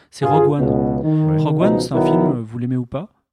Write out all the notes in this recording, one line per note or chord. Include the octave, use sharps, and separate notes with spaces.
G2 F4 G#4
C#2 B2 B3
D#3
C#2 B2 F3 D#4
B1 D#3 F#3 B3 E4 A#4